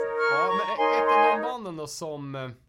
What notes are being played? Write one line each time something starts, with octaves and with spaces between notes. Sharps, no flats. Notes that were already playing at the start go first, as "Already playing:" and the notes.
Already playing: D#4 A#4 C#5
C#6 F6
A#5 C#6
D#4 A#4 C#5 G#5 C6
G#5 C6